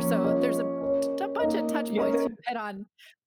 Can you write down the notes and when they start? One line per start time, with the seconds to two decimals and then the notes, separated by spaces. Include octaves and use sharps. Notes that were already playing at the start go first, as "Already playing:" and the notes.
Already playing: F3 A#3 C#4 A#4
0.24 C#4 F4 G#4 D#5
0.81 C#4 A#4 C#5
1.39 A#3 D#4 A#4 D#5
1.97 C#4 A#4 D#5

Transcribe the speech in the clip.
So there's a, a bunch of touch points yeah, you hit on.